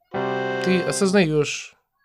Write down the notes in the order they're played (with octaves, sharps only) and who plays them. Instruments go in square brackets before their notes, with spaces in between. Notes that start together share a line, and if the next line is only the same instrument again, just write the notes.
[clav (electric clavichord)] C3 G3 [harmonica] F#4 C5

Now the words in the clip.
ты осознаешь,